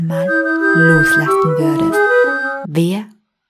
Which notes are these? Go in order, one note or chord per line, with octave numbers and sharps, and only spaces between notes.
C#5
E4 D#6 G6
E4 D#6 G6
G4 D#6 G6
B4
E4
E4
G4 C#6 E6
B4
E4
E4
G#4 D#6 G6
B4
C#4
C#4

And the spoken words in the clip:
Mal loslassen würdest, wer